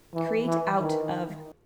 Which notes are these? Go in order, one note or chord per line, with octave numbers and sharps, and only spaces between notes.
E3
E3
D#3